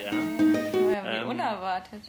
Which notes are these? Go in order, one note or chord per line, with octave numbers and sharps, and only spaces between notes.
D#4
D#4
D#5
F#4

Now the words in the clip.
Ja. War ja ähm, unerwartet.